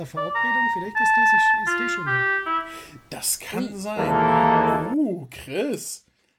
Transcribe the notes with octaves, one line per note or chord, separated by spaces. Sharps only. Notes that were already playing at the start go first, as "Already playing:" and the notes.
D5
A#5
A5
F4
G4
E4
D#2 E3 G#3 A#3 A4 A#4